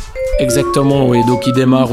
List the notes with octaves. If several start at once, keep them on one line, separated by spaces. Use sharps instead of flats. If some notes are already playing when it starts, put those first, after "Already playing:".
C5
D5
F4
C#6
A4
C#5
A5
C#5
E6
C4
B3